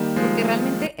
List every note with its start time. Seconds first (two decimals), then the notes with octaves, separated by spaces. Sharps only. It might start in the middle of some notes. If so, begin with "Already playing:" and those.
Already playing: D#3 G3 A#3 D#4 G4
0.16 F3 G#3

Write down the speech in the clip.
porque realmente